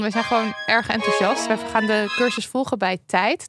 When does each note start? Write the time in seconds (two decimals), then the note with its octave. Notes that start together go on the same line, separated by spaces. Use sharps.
0.13 D#5 G5 C6 D6 G6 G#6
0.54 G#6
0.99 G#4 C#5 D#5 G#5 C6 C#6
1.34 A#3 E4 A#5
1.73 B5 A6
2.06 C6 D#6 E6 G#6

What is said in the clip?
We zijn gewoon erg enthousiast. Wij gaan de cursus volgen bij Tijd.